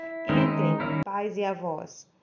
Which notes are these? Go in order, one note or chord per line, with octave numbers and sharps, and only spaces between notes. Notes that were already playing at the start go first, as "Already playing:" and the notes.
Already playing: E4
D#3 G#3 C#4 D#4
E4
D#4
D#3 G3 A#3 C#4 E4